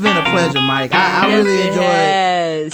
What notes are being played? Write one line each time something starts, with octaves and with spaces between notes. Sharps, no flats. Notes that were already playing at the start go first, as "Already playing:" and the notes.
C#4 D4 G4
F#2 C3 F3 A#4 F5
G#4
D3 F#3 F4 F#4 A#4
G#3 C4 D4 F#4 D5 D#5
B4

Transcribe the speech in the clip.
been a pleasure, Mike. I, I Yes, really it enjoyed has.